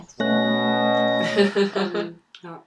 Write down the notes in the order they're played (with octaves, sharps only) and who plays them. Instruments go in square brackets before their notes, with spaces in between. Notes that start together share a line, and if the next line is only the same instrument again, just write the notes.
[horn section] B2 [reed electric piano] A3 F#6 [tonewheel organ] C#4 A#6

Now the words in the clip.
einfach verlinken. ja.